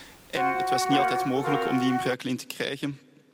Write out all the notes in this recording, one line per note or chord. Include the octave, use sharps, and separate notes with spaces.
F4 F#4 C5 F#5
A#3 F4 C5 F#5
A4
C4 F4 F#4 A#4